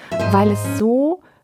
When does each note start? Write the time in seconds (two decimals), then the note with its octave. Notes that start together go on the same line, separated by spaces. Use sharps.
0.12 E5
0.19 G#2 C5 D#5
0.64 C#4